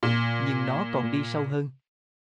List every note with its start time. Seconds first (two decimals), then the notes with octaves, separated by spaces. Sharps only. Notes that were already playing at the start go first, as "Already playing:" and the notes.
0.03 A#2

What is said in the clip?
Nhưng nó còn đi sâu hơn.